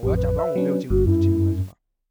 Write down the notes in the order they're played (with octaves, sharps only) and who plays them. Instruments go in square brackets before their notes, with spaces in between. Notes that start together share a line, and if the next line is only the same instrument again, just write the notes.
[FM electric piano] A1 F2 [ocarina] G4
[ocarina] B4
[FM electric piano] E5
F#3 C#4 D4
[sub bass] G1 [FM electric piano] G2 [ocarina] F#4
[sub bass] F#2 [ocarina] E4